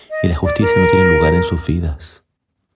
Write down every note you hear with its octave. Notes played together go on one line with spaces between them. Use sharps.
D#5
D5
A#4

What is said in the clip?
y la justicia no tiene lugar en sus vidas.